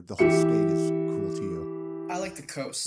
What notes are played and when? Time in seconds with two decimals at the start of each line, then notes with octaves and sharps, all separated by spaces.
0.19 E3 G4 E5 C#7